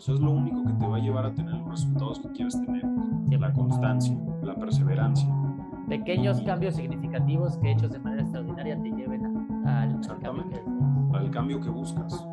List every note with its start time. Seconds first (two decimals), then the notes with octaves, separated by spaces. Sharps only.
0.07 C#3
0.22 C#3
0.37 B3
0.50 B3
0.65 A2
0.80 A2
0.94 A2
1.08 C#4
1.23 C#4
1.37 E3
1.52 E3
1.66 C#4
1.81 C#3
1.95 C#4
2.10 C#4
2.24 C#4
2.40 B3
2.53 B3
2.68 B3
2.83 B3
2.97 A3
3.12 E3
3.26 C#3
3.40 C#3
3.55 B2
3.70 B2
3.84 B2
3.99 A3
4.14 E3
4.27 E3
4.42 C#4
4.56 A3
4.72 C#3
4.86 E3
5.00 C#3
5.15 C#3
5.29 F#3
5.44 C#4
5.58 F#3
5.72 C#4
5.88 A3
6.02 A3
6.16 B2
6.31 A3
6.46 E3
6.60 E3
6.74 E3
6.89 C#4
7.03 E3
7.18 C#3
7.33 E3
7.46 E3
7.61 A2
7.76 C#4
7.90 C#4
8.05 A3
8.19 E3
8.33 C#4
8.48 E3
8.63 A3
8.77 A3
8.92 C#4
9.06 A3
9.20 A3
9.35 C#4
9.50 A3
9.64 C#3
9.79 A3
9.94 C#4
10.08 F#3
10.22 F#3
10.37 F#3
10.52 F#3
10.66 B3
10.80 C#3
10.95 C#3
11.10 E3
11.24 C#4
11.39 E3
11.53 C#4
11.67 E3
11.82 C#4
11.96 E3
12.11 E3